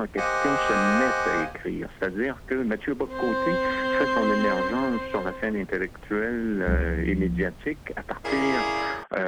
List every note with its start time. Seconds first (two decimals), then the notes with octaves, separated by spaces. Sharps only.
0.17 A#3 G4 C5 D#5 F#5 G#5
3.09 C4 C5
6.67 C#2 F3
8.25 A#3 C#4 E4 G#4 C#5 D5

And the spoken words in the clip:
en question se mettent à écrire. C'est-à-dire que Mathieu Boccoté fait son émergence sur la scène intellectuelle et médiatique à partir